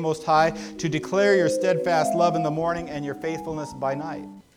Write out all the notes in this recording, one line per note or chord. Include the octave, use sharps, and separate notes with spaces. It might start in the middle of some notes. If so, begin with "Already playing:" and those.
Already playing: A#4
C4
G#3
D#4
F#4
C4
G#3 C5
D#4
F#4 B4
C4 C#5
F5
G#3 E5
D#4 F5
F#4 F#5
C4
G#3
D#4
G3 G#5
B3 A#5
G3 A5
D4 A5
G3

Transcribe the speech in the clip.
most high, to declare your steadfast love in the morning and your faithfulness by night.